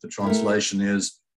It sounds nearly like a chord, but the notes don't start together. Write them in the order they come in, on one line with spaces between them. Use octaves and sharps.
G4 E4 A#4 A3